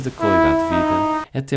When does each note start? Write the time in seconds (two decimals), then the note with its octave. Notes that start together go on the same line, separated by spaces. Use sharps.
0.21 E4
0.71 D#4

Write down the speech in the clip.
da qualidade de vida, até